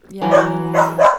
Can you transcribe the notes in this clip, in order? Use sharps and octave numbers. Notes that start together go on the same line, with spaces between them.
E3 F#3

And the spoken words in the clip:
Ja.